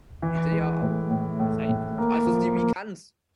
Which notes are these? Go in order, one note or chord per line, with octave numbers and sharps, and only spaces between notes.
E3
G#3
A2
A2
A2
A2
A#3
F3
A#3